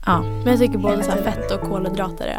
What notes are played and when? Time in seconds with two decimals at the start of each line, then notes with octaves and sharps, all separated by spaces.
0.12 G#2 A4
0.49 C#4
0.87 F#3 E5
1.01 C#5
1.12 D5
1.25 G#1
1.37 B4
1.62 E3 A4
1.86 A4